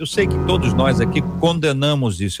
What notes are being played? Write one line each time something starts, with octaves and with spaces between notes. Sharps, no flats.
F1 E2 C#3 F#3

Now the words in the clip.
Eu sei que todos nós aqui condenamos isso.